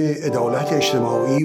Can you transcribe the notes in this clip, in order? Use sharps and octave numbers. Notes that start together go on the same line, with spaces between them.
D3 G3
E4
G4
G4
G4
A4
C5